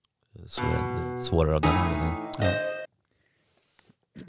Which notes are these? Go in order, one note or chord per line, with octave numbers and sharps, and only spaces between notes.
B2
A2 E3 D#4 G#5
C5 D#5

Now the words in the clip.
Så det, det, är svårare av den anledningen. Ja.